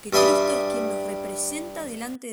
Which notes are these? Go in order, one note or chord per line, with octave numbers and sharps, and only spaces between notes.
G2 G3 E5 G#5 C6 D#6